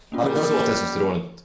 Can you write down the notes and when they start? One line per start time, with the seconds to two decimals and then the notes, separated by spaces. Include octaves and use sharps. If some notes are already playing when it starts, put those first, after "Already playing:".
0.12 G3 A#3 C#4 F4
0.49 A#3 C#4 F4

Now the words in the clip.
Hade det så testosteronet